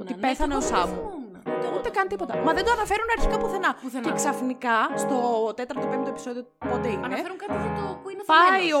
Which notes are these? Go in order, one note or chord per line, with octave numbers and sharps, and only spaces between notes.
D#3 F#3 B3 D#4
D#3 F#3 B3 D#4
D#3 F#3 B3 D#4
D#3 G#3 C#4
D#3 G#3 C#4
D#3 G#3 C#4
D#3 G#3 C#4
E2 C#3 G#3
E2 C#3 G#3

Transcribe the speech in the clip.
Ότι Ναι, πέθανε και ο εγώ δεν το Σάμου. θυμόμουν. Ούτε, εγώ Ούτε το καν θυμόμαι. τίποτα. Μα δεν το αναφέρουν αρχικά πουθενά. Πουθενά. Και ξαφνικά στο τέταρτο πέμπτο επεισόδιο πότε είναι; Αναφέρουν κάτι για το που είναι Πάει θαμένος.